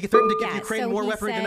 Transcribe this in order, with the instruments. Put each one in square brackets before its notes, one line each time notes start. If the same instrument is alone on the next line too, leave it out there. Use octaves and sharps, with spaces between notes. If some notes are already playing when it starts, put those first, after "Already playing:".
[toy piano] A4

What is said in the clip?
threatened to give Yeah, Ukraine so more weaponry than